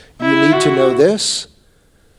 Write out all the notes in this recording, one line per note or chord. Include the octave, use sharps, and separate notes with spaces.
E4
F#4